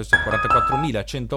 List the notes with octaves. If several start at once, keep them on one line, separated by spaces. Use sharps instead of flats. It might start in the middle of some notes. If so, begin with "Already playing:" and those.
G#6
D#6
E6
G#5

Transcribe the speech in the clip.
44.100